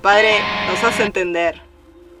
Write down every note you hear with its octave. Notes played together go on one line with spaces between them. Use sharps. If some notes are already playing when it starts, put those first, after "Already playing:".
D#4
F#2 G#3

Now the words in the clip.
Padre nos hace entender